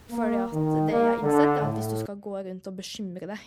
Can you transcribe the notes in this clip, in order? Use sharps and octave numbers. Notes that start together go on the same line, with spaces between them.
A#3
D#3
A#3
D3
A2